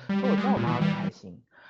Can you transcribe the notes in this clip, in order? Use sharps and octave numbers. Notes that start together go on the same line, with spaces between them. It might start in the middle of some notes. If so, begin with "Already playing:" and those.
G3
G3
G#3
A#2
E3
G3